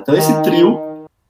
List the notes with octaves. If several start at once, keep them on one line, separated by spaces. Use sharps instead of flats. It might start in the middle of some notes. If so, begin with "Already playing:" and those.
D#3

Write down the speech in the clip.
Então, esse trio,